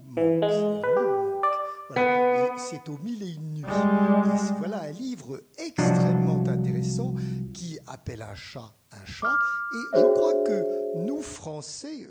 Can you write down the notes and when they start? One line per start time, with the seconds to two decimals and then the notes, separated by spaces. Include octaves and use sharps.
0.17 E3
0.42 G#3
0.83 B4
0.97 G4
1.43 D5
1.96 B3
3.64 G3 G#3
5.78 C2 F3 F#3 D4 D#5
9.22 D6 F6
9.93 D4 F#4 G#4 C5 C#5 E5